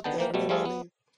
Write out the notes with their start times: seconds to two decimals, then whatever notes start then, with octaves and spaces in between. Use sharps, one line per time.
0.04 D3 D#3 B3 G5 A5
0.18 E3 A#3 G5
0.34 B2 G3 A3
0.49 F3 G3 A3 F4 G#4 A4
0.65 B3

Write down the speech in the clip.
तैरने वाले।